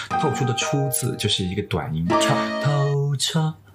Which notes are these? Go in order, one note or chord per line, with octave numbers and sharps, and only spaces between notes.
F#3 A#3 G5 D#6
A#4 D#5
A3 C#4 E4 D#5 A#5 D6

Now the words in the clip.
“透出”的“出”字就是一个短音，唱透出